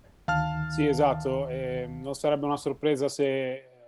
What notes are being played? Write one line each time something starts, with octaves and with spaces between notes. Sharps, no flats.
D2 D#3 F5 A5 F6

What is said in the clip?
Sì, esatto. Eh, non sarebbe una sorpresa se